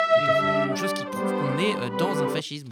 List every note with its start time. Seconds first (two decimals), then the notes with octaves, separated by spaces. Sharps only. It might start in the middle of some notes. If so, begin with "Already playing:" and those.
Already playing: E5
0.36 G3 D4
0.75 D5
1.12 G3 B3 D4 C5
1.89 D3 G3 C4 B4